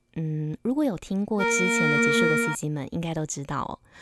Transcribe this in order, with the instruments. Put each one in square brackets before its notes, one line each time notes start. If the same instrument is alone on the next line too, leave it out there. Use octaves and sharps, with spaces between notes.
[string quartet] A#3 [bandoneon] A#4